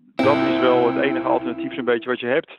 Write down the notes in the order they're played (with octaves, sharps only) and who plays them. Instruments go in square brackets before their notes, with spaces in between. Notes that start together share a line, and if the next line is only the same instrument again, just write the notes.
[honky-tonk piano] C2 C4 [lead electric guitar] E4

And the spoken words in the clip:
dat is wel het enige alternatief zo'n beetje wat je hebt.